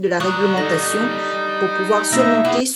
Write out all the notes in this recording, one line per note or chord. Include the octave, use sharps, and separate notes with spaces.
G3 D4 A#5 C#6 D#6 F#6
D#4 A4 F#6 A#6
A2 A#3 E5 A#6
B3 E4 G#4 D6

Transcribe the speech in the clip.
de la réglementation pour pouvoir surmonter